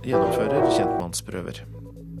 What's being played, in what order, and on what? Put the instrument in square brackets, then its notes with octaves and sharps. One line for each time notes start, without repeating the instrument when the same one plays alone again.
[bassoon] E3 [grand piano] G4
[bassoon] A#2
B2
C#3
[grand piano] F#4
[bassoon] A#2 [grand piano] E4